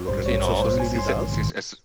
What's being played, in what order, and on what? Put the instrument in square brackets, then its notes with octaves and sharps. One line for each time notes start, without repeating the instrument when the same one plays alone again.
[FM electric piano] A#1 G#2 G3 C5
C#5
C5
C5
G#5
C6
A#1 G#2 D#3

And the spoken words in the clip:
los recursos son limitados. Sí, eso